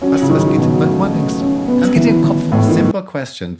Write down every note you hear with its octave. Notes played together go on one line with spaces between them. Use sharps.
F#3 C#4
C#3
D#3 F#3
B2 F#3
A3
A3
C#4
B3
E3
E3
A2 B3
D#3